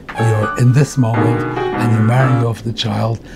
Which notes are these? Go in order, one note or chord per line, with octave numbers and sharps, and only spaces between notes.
A4 C#5 G5 G#5
D6 D#6 F#6
B2 D3 D#3 A#3 G#4
F#4 G#4 G5
G#2 B2
A#2 C#3 E6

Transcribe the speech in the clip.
You're in this moment and you're marrying off the child,